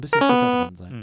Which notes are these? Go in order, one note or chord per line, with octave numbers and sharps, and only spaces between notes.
A#4
C#4
B3